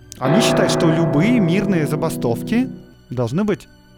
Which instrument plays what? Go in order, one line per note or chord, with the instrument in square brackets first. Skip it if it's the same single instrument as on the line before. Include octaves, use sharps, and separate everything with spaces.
[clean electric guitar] B2 D#3 F#3 B3 E4 G4